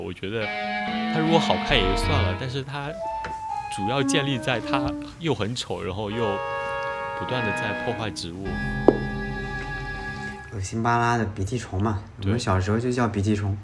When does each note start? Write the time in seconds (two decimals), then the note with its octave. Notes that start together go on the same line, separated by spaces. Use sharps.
0.42 G#3 F#5
0.87 E3 A3
1.26 G#3 A#3 A4
1.68 D#1 E4 A#4
2.03 F#2 G#3
2.88 E5
3.02 A5
3.48 G#5
3.97 C#4
4.24 D#4
4.59 D4
6.11 G#4 A#4 C#5
7.29 B3 D#4 G#5
8.46 F1 C#2 G#2 G4 G#5